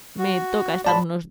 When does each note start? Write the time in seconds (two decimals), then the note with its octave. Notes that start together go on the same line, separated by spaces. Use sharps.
0.18 F#4
0.85 A2 G#3 D5 A5 B5